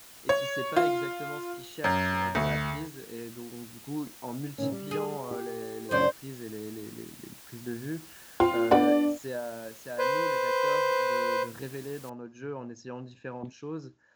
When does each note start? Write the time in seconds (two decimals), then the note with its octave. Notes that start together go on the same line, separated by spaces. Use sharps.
0.29 C#5
0.76 F4
1.84 F#2
2.35 D2
4.58 C3 D#3 C#4
4.72 G3
4.91 G#4
5.31 G4
5.91 F#2 C#3 F#3 D4 C5 D5
8.40 C4 F4
8.71 B3 D4 F#4 B4 D5
9.99 B4 C5